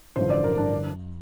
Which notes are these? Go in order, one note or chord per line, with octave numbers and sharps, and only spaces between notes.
A1 G2 D3 F3 C5
D5
A#4
D4
D3